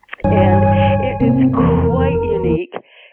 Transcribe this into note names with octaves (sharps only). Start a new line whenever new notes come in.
D1 G2 E3 C#5 G#5
G#2 C3 A#3 C4
F1 E2 A#4
D#2 E3